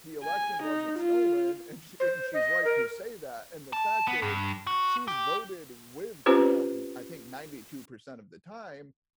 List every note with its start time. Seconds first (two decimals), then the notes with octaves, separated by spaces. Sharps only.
0.23 G#5
0.63 D#4
0.99 F4
2.00 C5
2.34 D#5
2.65 A#4
3.73 A5
4.07 B3
4.22 G2
4.67 F#4
5.08 G4
6.26 C4 C#4 F4 G4 B4 C5